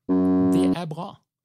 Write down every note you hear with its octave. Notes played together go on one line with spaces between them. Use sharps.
F#2